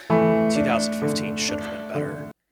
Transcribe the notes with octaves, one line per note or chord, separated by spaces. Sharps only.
E3 A3
D4
D3
D4
D3